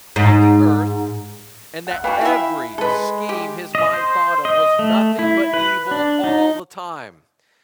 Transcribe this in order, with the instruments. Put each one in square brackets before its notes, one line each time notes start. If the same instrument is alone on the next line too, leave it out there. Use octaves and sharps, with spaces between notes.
[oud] G#2
[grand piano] F#5 F#6
[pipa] B3 D4 F#4 [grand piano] F5 G5 G#5
[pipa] E4 E5
[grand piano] G#3 [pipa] A4 B4
[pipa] G4
[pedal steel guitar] D#5
C5
D#5
A3
E4
B4
D4
D#4